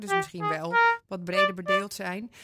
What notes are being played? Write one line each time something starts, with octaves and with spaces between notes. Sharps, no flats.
G4
G#4
A#4
D5
D5